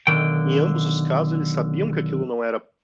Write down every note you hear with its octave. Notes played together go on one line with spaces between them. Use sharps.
B1 E2 D3 D#3 G5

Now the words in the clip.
em ambos os casos eles sabiam que aquilo não era